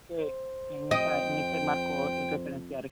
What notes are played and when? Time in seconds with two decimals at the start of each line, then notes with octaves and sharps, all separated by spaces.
0.19 C5
0.91 F2 D#5 G5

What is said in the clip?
que, en, esa, en ese marco eh, referencial